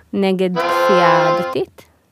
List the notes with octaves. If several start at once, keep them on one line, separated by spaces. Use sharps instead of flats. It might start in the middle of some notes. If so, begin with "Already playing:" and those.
C4 F4